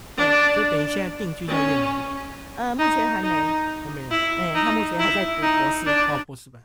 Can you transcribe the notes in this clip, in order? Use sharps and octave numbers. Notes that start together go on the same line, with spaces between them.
D4
C#4
D#4
D#4
E4
D#4
E4
D#4
D4